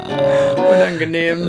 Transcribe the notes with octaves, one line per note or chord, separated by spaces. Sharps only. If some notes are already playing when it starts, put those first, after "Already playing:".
Already playing: F#4
C#3 G#3 D4 D5
F#3 B3 D4